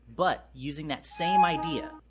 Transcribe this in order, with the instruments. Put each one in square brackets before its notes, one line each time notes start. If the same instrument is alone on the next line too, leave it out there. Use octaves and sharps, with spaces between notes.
[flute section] G#5
D#4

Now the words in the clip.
But using that same idea,